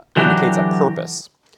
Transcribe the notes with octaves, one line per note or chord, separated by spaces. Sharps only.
D3 E3 F#3 F#4 G4